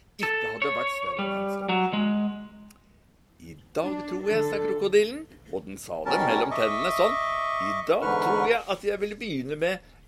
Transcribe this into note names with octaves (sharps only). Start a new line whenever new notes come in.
A4
C#5
G3
F#3
G#3
D4
D3 A4
B2 D#3 G3 C#4 A#4 A5
D#5 E5 C#6 D6
E2 G#2 D3 B4 C#6 F6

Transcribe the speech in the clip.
ikke hadde vært større enn en støvel. I dag tror jeg, sa krokodillen, og den sa det mellom tennene sånn, i dag tror jeg at jeg vil begynne med